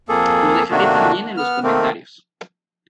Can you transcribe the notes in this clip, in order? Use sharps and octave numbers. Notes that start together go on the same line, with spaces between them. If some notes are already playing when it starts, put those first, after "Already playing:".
F2 A#3 G#4 A4
C3 D#3 A3 A#3 D4 F#4
B3 F6
D#3 A3 A#3 C4